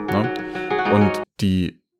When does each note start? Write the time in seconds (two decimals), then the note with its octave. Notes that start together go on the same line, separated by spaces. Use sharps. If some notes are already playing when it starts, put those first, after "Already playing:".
Already playing: G#2 D#3 G#4
0.08 F#3
0.24 F#3
0.39 F#3
0.55 F#3
0.70 F#3 G#4
0.78 F#4
0.85 G#2 D#4
1.01 F#3 C#4